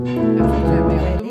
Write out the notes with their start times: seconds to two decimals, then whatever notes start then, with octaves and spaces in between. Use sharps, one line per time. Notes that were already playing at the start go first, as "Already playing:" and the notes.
Already playing: B2
0.16 A3 E4
0.40 C#2
0.63 C#3 E3
0.86 C#2